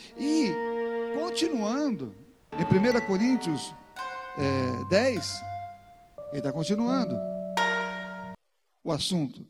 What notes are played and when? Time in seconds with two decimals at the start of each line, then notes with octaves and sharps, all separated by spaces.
0.13 A#3 A#4
2.52 D#2 A4 C#5 D#5
2.92 A3 B6
3.19 G3 D#5 F#5 A#5
3.96 C5 F#5
4.39 G2
5.16 F5
6.18 D5
6.87 F#3 D5 E5
7.57 A#4